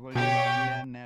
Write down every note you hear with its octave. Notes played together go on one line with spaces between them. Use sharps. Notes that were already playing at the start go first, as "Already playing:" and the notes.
B2 G4 C#5 G5